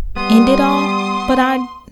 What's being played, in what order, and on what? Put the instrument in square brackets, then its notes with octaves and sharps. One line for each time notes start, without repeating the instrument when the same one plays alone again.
[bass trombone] G3 [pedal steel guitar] B3 [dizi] C6 [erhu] D#6